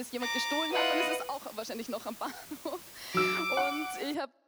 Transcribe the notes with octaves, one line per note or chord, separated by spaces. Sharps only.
A#5 D6
E4 F4 B4 D#5 F#5 D#6
F#3 D6 E6
F#5